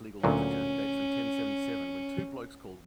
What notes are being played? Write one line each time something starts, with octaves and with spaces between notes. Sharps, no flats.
D2 A#2 F#3 C#4